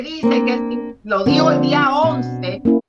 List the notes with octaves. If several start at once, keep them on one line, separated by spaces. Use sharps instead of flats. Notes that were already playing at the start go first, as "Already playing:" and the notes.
A#3 C4 D4
D3 F3 C4 D4
B2
A#3 C#4 E4